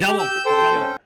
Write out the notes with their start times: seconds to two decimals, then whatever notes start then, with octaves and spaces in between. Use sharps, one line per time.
0.07 G4
0.19 E6 G6
0.46 A4 C5 G5
0.74 C#4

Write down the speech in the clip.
Clairement, Tu peux pas les clairement. gérer.